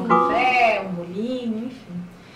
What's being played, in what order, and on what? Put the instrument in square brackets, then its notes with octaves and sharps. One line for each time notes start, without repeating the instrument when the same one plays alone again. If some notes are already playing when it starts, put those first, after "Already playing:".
[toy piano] F4 F#4 B4 G#5 D6 D#6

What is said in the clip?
um café, um bolinho, enfim.